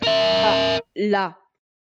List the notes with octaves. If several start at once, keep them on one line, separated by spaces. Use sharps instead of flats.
A#4 E5